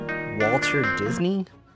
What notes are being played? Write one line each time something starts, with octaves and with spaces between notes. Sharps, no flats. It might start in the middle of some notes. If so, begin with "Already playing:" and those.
Already playing: D#3 G3 A#3 F4 A#4
D#4
D4
D4
C4
F3 A#3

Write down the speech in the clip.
Walter Disney?